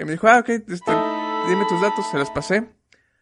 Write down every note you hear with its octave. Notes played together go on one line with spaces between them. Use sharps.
A3 D#4 E4 A4 A5 B5